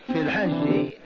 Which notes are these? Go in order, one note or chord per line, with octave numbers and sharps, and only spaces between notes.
C4
D4
E3
D3
C3